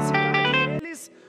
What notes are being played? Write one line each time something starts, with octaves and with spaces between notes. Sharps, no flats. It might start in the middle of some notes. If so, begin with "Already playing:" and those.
Already playing: D2 D3 F#3 A3
G4
G4
B4
C5